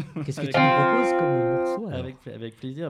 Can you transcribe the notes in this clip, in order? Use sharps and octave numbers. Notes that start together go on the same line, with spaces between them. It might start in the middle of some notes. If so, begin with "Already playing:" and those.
F3 C4